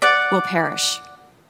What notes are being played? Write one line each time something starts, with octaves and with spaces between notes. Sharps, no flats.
D5 F#5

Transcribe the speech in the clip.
will perish.